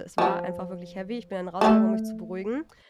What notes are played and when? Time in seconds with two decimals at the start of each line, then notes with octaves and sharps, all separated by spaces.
0.18 F3
1.61 A3